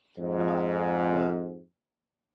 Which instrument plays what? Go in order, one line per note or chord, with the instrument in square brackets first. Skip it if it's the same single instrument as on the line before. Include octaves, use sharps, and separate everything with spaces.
[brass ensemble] F2 G#2